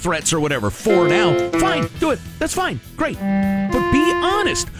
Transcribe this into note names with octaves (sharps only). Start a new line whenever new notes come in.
A3 C4 F4
E3
G3
F4